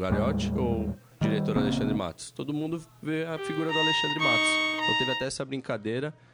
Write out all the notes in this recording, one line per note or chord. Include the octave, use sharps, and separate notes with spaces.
D#2 A2 G3 G#3
D#3 G3
A#1 C#3 A#3 C4
G4
A#5
D#4 C#6
A#5